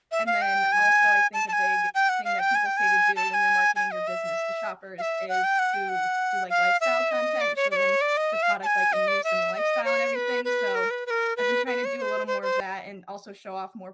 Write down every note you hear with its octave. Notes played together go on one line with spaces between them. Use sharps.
E5
F5
G5
G#5
A5
A5
G#5
G5
F#5
F5
G5
G#5
G5
G#5
A5
A5
G#5
G#5
D#5
E5
F5
E5
F#5
G5
F#5
G5
F#5
F5
E5
D#5
D5
C#5
D5
C#5
D5
D#5
E5
F5
A5
G#5
D#5
D5
E5
E5
D#5
C#5
B4
B4
A#4
B4
B4
A#4
B4
B4
C#5
C#5
C5
C5
C5